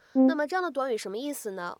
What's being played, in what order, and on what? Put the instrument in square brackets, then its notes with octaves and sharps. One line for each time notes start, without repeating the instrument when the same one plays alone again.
[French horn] C4